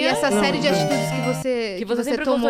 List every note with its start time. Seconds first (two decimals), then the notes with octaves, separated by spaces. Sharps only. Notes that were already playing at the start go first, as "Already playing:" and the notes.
0.11 D3
0.31 A#3
0.50 D2
0.69 G3 G5
0.79 F#5
0.91 D#3 D#5 F5
1.12 C4
1.23 F5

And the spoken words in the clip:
E essa Não, série de antes. atitudes que você, Que você sempre tomou.